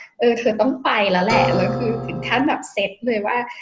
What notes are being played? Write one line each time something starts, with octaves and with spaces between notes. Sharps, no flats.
A#1 E2 C3 F5 A5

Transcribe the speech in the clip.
เออ เธอต้องไปแล้วแหละ แล้วคือถึงขั้นแบบเซตเลยว่า